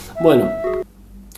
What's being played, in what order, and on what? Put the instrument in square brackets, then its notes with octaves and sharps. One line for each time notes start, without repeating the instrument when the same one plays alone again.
[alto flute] E5
[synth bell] F#4 G#4